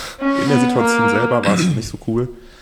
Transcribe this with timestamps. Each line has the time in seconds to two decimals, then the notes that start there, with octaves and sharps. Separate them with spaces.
0.19 C#4
0.48 B3
0.78 A#3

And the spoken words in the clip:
In der Situation selber war es nicht so cool,